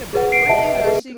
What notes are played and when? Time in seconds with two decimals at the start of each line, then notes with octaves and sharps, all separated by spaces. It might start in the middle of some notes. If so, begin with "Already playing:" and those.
0.13 G#4 B4 F#5
0.32 C7 D7
0.48 D#5 E5 A5
0.84 G#4 A4 B4